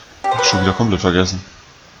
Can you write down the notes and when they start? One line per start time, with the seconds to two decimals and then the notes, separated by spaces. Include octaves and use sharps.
0.24 G4
0.31 C5
0.39 B4
0.46 F#3
0.53 F#4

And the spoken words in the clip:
Ach, schon wieder komplett vergessen.